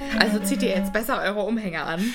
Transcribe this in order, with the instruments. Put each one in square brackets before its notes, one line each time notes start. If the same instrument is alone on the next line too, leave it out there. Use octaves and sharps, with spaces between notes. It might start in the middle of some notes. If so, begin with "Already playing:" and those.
Already playing: [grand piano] C#4
[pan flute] A3
G#3
G3
G3
G3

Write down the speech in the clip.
Also zieht ihr jetzt besser eure Umhänge an.